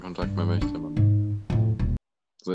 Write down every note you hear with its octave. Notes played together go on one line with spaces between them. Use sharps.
G2
D4
G#2
F2 A2
D#1